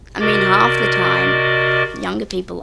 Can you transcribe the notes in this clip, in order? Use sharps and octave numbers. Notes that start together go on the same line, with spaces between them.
C3 F#4 A#4 D5 D#5 D6